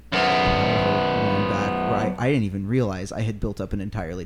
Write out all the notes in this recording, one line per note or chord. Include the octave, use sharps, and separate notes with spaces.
F#2 B3